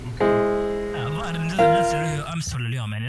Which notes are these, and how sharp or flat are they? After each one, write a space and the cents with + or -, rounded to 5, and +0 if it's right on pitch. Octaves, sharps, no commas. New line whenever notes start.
G#3 -15 E4 +0 C5 +0
F4 -25 A#4 +0 F5 -25